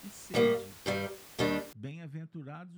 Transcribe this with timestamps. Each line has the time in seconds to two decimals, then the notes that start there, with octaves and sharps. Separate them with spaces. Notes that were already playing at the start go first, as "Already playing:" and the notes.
0.34 A2 G3 A#3
0.86 G2 D#3 G3
1.38 D#2 D#3 G3 D4